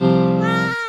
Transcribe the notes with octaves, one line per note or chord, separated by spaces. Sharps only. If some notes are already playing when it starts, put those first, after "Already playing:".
Already playing: C2 C3 F3 C5